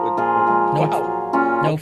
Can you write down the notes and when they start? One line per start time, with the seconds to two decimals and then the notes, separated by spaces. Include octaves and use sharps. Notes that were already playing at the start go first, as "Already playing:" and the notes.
Already playing: F3 A#4
0.17 A#2 F4 G#4
0.47 F3 G#3
0.76 A#2
1.04 F#3
1.33 A#2 C#4 F4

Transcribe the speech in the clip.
would well. Nope. Wow. Nope.